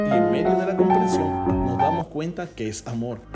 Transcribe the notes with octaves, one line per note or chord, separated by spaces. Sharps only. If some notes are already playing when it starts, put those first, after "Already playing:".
Already playing: G#3 D#5
F3 D#5 F5
F#3 E5 F#5
F#3
G5 A5
F#2
F#2
G5 A5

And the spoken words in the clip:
y en medio de la comprensión nos damos cuenta que es amor.